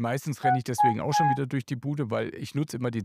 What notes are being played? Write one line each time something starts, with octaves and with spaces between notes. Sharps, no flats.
F#5
G#5
G#5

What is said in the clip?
Meistens renne ich deswegen auch schon wieder durch die Bude, weil ich nutze immer die